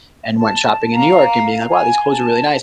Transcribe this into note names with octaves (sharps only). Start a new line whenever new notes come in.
A5
F5 A#5
G#5
A5